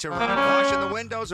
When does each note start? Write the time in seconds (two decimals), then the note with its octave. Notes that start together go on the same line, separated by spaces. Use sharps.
0.10 F3
0.19 A#3
0.28 G3
0.36 C#4